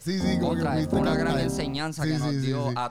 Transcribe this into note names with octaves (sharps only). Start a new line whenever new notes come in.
F2 D#3 A#3
C2 C3 D#3 G3 A#3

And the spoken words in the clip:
Sí, sí, como que contra, fuiste fue una gran enseñanza Sí, que nos dio a